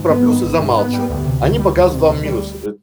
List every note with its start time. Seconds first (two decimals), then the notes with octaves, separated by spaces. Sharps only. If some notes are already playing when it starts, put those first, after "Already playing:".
Already playing: G#2
0.10 B3
0.27 D#3
0.43 G#1
0.59 G#2
0.77 B3
0.93 G3
1.09 D2
1.26 C3
1.43 D2
1.59 G3
1.76 D2
1.93 C3
2.08 D2
2.25 G3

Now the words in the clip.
про плюсы замалчивают, они показывают вам минусы. Говорят,